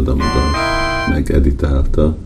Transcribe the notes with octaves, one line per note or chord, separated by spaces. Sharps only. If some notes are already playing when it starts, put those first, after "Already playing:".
E2 G2 B2 F#3 D4 C6
C3 A#3 D#4 E4 D#5 G5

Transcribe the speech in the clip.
Damadar megeditálta,